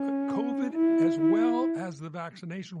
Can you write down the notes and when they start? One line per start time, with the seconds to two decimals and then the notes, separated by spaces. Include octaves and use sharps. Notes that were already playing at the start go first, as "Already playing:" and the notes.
Already playing: C#4
0.74 E4
1.22 E4